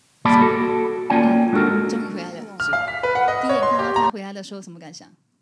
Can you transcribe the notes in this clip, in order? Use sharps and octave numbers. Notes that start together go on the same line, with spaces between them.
G3 A#3 D5 A5 B5
F#4 A4
A#3 C#4 F4 D5 G5 G#5
G#3 D4 F#4 A4 A#4
F6
F5
B6
B4
F#5
D#5
C#5
C6
G4
A#5